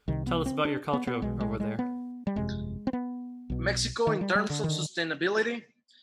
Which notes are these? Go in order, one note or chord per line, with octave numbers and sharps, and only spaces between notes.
C2 C3 D#3
B3
C4
D4
B3
B3
B1 B2 G#3
G#3
G#3
B3
G3
G1 F2 C3 G#3
C4
B3
B1 B2
D#3
G3
G3
D3
D3 D#3